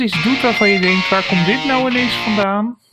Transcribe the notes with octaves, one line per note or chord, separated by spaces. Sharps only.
B2 A#3
F5
A#4 C#5
D#3
A#2 F3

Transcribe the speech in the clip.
iets doet waarvan je denkt, waar komt dit nou ineens vandaan?